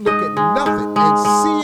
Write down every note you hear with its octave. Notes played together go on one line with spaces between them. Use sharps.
G#2 D#5
G#3
G#2
G#3
G#3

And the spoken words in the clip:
look at nothing and see